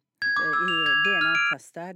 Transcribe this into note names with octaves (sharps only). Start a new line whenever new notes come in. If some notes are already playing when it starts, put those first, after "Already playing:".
G#6
D6
E6
F7
G#6
D#7
F6
D7